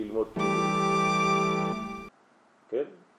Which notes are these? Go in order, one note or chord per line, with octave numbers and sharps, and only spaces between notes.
E3 G3 A3 G4 D6